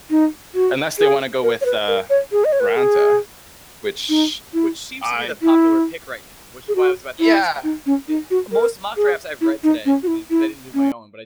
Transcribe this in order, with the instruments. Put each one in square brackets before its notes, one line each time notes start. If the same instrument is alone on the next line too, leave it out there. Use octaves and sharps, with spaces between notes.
[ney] D#4
F#4
G#4
A#4
C#5
B4
A#4
C#5
G#4
D#5
C#5
B4
A#4
G#4
D#4
E4
E4
G#4
F#4
E4
D#4
C#4
D#4
F#4
A#4
G#4
E4
D#4
C#4
F#4
E4
E4
C#4